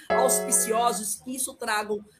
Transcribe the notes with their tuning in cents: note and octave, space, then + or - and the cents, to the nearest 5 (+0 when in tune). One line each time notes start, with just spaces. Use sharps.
F#3 +0 G#4 +15 E5 +0